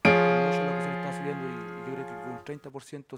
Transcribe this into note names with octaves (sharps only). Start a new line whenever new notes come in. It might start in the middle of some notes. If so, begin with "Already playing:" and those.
F3 F4 G#4 C#5 D7